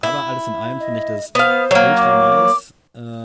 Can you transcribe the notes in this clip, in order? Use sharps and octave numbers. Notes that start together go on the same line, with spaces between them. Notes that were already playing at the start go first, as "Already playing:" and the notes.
E4
D#5
B3 C5 F5
F#3 A#3
D6